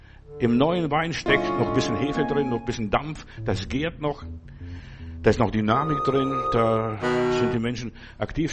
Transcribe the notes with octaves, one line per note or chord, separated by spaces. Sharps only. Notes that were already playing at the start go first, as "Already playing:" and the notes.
D3
B2 D3 G3 C#4 E4 F4 D#5 C#6
A#3 C4 C#4 G#5 G#6
A2
D2
E1
E2
F#1
F2
F1
E2
C2 F2 D#6
B2 D#3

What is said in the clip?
Im neuen Wein steckt noch ein bisschen Hefe drin, noch ein bisschen Dampf, das gärt noch. Da ist noch Dynamik drin, da sind die Menschen aktiv.